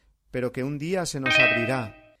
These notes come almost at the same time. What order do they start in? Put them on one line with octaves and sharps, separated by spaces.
D#4 G5 D#5 E5